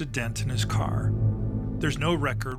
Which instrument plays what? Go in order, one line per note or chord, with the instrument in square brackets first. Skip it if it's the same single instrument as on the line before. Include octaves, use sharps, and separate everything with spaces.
[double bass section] G#1 A2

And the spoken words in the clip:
a dent in his car. There's no record